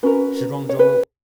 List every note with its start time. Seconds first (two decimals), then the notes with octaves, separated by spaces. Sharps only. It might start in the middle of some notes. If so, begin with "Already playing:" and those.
0.03 C#4 F#4 A#4 B4
0.69 C#5
0.79 B4